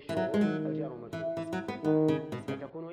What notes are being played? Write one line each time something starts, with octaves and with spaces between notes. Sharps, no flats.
E3
F#3
G#3
D#3 F#3
E3
E3
F#3
B3
D#3 B3
C#3
B2
C#3